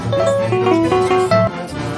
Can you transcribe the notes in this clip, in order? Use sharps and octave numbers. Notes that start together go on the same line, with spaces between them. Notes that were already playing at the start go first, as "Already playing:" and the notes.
Already playing: A2 F#3
C#5
E5
C#5
F#4
F#4
E4
F#4
F#4
A2 F#3 E5